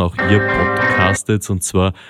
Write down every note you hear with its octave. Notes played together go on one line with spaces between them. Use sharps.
G#2 G3 C4
G#2 G3 C4
B2 G3 C4 D#4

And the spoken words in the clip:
Auch ihr podcastet und zwar